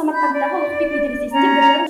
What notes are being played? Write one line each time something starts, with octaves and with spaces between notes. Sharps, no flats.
B5 G6
D5
C#4 A#5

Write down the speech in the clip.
самарқандтағы ұлықбек медресесінде бір жарым